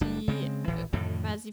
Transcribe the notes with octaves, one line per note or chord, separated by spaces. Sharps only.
F#1 G3 D4
C#3 G#3 B3 C4
D#1 A#1 A2 E3
F2 A2 D3 D#3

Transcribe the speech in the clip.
die quasi